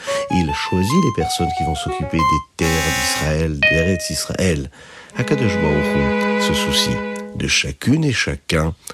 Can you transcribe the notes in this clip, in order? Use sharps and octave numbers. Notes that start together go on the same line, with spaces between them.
C#5
G#5
A5
C6
F#5
F#5
F#5
F5
F#4
C#4
C6
C4 C#4
D#5
G#3 B4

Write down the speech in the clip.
Il choisit les personnes qui vont s'occuper des terres d'Israël, des d'Israël. Akadosh Baruchou se soucie de chacune et chacun